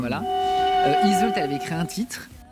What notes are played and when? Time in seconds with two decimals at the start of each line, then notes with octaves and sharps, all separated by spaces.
0.20 G4 F#5